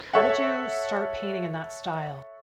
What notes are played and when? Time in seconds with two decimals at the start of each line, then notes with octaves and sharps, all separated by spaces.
0.13 A4 C#5 E5 F#5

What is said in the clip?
How did you start painting in that style?